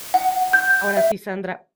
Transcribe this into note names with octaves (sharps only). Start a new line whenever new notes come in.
F#5
G6
E5